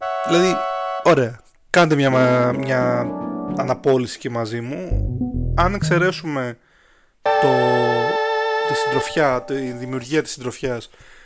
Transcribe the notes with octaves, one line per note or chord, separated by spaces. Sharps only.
C#5 E5 F#5
A3 C4 E4 G#4 A#4
G#3 G#4 B4 C#5
F#3 C#4 D4 E4
D4 A#4
A#3 B3 E4
D3 F#3 A3 C#4 D4 F#4
G1
B2
B3
E1
D#3
A4 D5 G5 A5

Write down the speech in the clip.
δηλαδή, ωραία, κάντε μια, μια αναπόλυση και μαζί μου αν εξαιρέσουμε το, τη συντροφιά, τη δημιουργία της συντροφιάς,